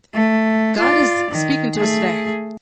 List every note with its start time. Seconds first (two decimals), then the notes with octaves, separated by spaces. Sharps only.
0.13 A3
0.77 F4 D5
1.30 D#3
1.75 A3 G#4